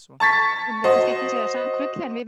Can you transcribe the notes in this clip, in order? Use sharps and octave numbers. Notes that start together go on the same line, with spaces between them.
A5 C#6 A6 B6
F#4 C5 D#5